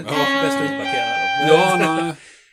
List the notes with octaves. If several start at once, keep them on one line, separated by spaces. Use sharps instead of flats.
C#4
G5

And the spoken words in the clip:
Ja. bäst att inte parkera då. Ja, nej.